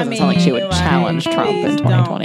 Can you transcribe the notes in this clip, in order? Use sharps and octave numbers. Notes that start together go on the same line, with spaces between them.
F#3
F3
D5
E2
F3
E3
E4
G#4
D4
B2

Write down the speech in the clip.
doesn't sound like she would like, challenge Trump in 2020.